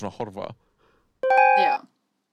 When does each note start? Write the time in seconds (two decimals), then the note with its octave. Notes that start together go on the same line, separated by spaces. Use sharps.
1.23 C5
1.30 G5
1.38 G#5